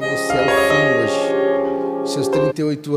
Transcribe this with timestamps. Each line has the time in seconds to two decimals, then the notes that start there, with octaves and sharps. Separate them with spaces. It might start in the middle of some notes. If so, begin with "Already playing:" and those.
Already playing: F3 G#3 C#4 G4 D#5
0.30 F5
0.39 D#5
0.48 C#5
0.57 D#5
0.70 D#5
2.33 C5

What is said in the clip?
você: é o fim hoje. Seus 38